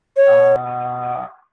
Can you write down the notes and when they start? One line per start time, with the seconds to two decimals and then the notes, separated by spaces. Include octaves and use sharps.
0.17 C#5